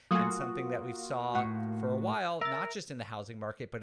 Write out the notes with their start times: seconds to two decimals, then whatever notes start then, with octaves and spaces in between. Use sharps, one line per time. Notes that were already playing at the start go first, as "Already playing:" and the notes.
0.11 F#3 A3 A#3 F4 F#4 G#5 D#6
1.35 A2 F#5 C#6
2.41 A#4 E5 E6 A6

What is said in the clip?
And something that we saw for a while, not just in the housing market, but